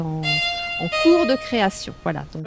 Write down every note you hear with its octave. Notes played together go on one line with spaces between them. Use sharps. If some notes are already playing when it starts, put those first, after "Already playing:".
F5
D#5